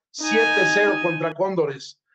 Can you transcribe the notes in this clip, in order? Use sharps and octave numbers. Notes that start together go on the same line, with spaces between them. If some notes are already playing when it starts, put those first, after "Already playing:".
D#4 G#5